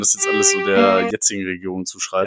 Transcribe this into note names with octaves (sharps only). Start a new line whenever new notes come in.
G4
A#3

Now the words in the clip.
das jetzt alles so der jetzigen Regierung zuschreibt.